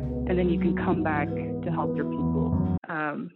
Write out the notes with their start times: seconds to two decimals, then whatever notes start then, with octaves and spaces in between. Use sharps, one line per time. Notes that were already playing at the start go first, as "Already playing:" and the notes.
Already playing: C#2 B2
0.10 B3
0.27 B3
0.44 F#3
0.61 F#3
0.79 G#2
0.96 G#2
1.14 E3
1.31 B3
1.48 B3
1.66 E3
1.83 B3
2.00 E4
2.18 E2
2.35 E2
2.52 F#2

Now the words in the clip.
and then you can come back to help your people. Um